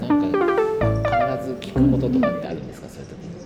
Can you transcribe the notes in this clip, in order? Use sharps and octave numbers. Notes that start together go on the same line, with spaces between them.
D4
G4
F4
G4
A4
A1 A2 D5
D5
F5
D5
C2 C3
D5